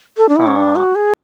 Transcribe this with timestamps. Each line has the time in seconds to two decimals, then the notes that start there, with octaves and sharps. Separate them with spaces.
0.17 A4
0.29 D4
0.36 E4
0.47 C#4
0.56 D4
0.76 F#4
0.95 G#4